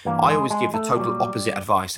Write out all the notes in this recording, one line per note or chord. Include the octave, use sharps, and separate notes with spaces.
G2 E3 G3 A#3
G#3
G#3
A3
A#2 F#3 G3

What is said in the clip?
I always give the total opposite advice.